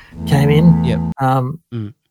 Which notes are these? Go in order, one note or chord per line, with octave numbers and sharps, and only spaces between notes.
E2 A3